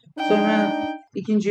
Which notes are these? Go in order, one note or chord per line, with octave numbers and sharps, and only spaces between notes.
D4 D#4 G5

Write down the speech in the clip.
Sonra ikinci